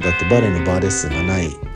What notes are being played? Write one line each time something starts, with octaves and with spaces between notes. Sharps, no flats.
B3 C5
C3
B3
B3
C3 D5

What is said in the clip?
だってバレエのバーレッスンがないっ